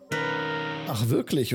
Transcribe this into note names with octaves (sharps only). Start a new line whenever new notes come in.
D#3 C#4 A#4 B4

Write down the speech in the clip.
Ach wirklich?